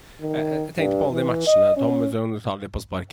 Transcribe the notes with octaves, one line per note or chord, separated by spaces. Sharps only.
D#3
G2
E3
D#5
C#4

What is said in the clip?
Jeg, tenkte på alle de matchene, Tom. Hvis du tar litt på sparket.